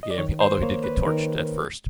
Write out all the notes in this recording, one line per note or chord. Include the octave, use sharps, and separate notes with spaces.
D#5
D5
D#3 C#5
C5
A#3 C#5
B4
D#3 A#4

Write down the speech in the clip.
game, although he did get torched at first,